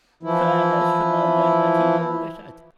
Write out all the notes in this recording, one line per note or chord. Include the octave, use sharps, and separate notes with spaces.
E3 F3 E4